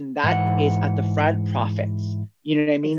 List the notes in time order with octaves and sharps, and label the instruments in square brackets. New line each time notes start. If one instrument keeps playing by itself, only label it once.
[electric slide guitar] G#2 E3 F#5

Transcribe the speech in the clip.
And that is at the front profits. You know what I mean?